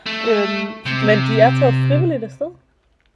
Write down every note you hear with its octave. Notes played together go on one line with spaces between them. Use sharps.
A3
C3